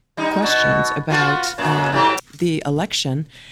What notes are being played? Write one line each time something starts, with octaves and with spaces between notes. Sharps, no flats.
G3 D#4
B2 F#4
B3 F4 F#4
F#2 A#2
G#2 F#3 G4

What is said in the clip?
questions about um, the election.